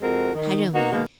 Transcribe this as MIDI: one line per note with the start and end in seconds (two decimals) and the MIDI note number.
0.01 0.32 41
0.01 0.32 56
0.01 0.32 60
0.01 0.32 66
0.01 0.32 70
0.34 0.64 51
0.73 0.91 58
0.73 0.91 59
0.73 0.91 63
0.73 0.91 66
0.92 1.03 47
0.92 1.03 51
0.92 1.03 56
0.92 1.03 58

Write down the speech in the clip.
他认为